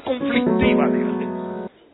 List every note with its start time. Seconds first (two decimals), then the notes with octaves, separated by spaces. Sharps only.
0.20 C#4
0.34 B3
0.46 F#3 A3
0.62 G#3 B3